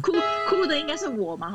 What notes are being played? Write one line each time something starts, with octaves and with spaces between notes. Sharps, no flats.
G#4 E5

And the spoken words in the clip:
哭哭的应该是我嘛？